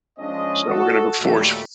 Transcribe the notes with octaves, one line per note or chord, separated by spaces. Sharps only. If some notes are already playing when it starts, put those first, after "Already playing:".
F3 G#3 C#4 D4 D#5
F#4 A4
D#2 A#2 G3 A3